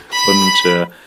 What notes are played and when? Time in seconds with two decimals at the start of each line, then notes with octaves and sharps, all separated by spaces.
0.13 B5